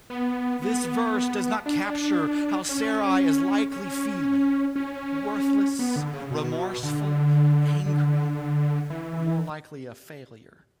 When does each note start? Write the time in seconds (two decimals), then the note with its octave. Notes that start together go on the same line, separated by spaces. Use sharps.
0.10 B3
0.62 B3
1.66 D4
2.69 C#4
3.72 C#4
4.76 C#4
5.79 B3
5.96 D3
6.13 C#3
6.31 B2
6.83 D3
7.86 D3
8.90 E3